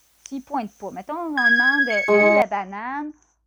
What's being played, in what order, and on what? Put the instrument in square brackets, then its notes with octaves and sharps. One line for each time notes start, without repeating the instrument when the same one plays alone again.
[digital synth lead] G#6
C#7
[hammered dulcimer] G#3